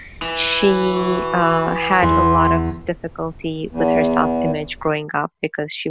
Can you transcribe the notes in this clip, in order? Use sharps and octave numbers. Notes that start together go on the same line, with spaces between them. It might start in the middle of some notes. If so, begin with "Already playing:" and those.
E3
F#4
E2 C6
E2